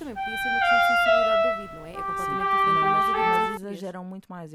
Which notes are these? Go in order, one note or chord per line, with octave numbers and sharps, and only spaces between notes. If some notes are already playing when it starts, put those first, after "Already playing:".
G5
F5
E5
G4
G4
G4
A4